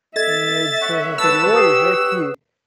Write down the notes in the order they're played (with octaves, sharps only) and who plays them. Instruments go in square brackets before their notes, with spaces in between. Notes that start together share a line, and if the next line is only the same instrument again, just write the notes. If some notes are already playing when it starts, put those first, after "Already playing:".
[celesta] A4 D#5 G#6 [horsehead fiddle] E5 [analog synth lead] A6
[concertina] C#5 F#5
[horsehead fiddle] B4 A5 [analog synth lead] E6
[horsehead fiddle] G4 [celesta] B4 D#6 C7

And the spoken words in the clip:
em edições anteriores é que